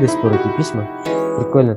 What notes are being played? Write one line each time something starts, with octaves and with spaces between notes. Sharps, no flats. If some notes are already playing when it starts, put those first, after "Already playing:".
Already playing: C3 F3 A3 C4 D#4
E4
G4
F#4
E3 G#3 C#4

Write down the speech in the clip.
до сих пор эти письма. Прикольно